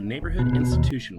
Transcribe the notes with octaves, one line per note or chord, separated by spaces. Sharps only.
E1
B2
B2
D#2